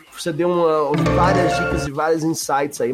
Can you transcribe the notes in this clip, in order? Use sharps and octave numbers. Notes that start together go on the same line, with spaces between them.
E3 D4
C2 B2 A4 C5 D5 C#6
C#5 F5
A4 C5 F5
F6 E7
C#2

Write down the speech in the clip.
Você deu uma, várias dicas e vários insights aí.